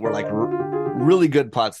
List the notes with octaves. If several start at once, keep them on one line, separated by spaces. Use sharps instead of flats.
D3 A#4 D5
C5 D#5
D3
F4
F4
D3 G4
F4 G#4
D3 G4
F4